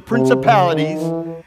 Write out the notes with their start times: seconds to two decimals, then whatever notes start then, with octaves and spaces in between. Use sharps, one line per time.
0.12 C3
0.41 C#3
0.70 D#3
1.00 E3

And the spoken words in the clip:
principalities